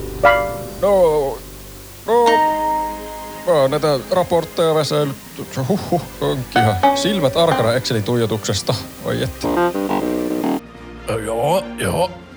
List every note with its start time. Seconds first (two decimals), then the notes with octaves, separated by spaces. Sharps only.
0.24 D5 F5 B5
2.26 D#4 A#5
6.56 F#5
6.83 C#4
7.51 C4
9.43 A#1
9.56 F3
9.74 G2
9.88 G1
10.01 B1
10.30 B1
10.43 D#1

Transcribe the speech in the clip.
No, no, mä oon näitä raportteja väsäillyt. Huhhuh, onkin silmät arkana Excelin tuijotuksesta. Oi että. Joo, joo.